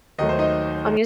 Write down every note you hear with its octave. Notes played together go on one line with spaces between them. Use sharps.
D#2 D#3 F#3 A3 D#5
C5
D#4 D#5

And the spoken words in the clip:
I'm to